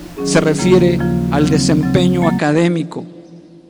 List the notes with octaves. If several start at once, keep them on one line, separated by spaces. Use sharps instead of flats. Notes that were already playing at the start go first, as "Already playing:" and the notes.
D#3 F#3 C#4 G#4
D#2 C#3 F3 A#3 F4
D#2 C#3 F3 A#3 F4
C#3 F#3 C4
C#3 F#3 C4
F#3 A#3